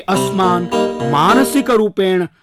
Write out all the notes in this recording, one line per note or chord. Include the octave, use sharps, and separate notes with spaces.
C3 G3 C4
A#2
G3 A#3 D#4
A#2
G3 A#3 D#4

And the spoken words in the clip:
अस्मान् मानसिकरूपेण